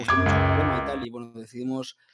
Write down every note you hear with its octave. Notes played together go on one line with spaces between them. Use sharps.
F#2 D6 G#6
C#2